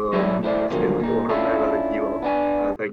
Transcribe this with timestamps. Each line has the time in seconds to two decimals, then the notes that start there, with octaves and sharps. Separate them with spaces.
0.13 F#3 D#4 E4 G4 C#5 D5
0.43 A3 E4 C5 D5
0.71 B2 D3 D#3 F3 F#3 A#3
1.00 A#2 D#4
1.29 C#4 D4 E4 F4 A4
2.22 B3 D4 G#5